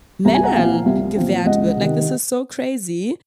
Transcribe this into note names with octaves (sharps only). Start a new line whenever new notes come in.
C2 A#5
G#5
F#5 A#5
A#2 F3 C4 F5 G#5
C2
A#2 F3 C4
C#2 D#5 F#5
C3 D#3